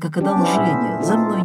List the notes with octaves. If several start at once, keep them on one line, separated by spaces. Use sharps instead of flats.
C#4 D4 G4
B3 C#4 E4 C5
A#2 D4 G#4 E5
A3
C4 D#4 F4 A4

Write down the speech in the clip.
как одолжение, за мной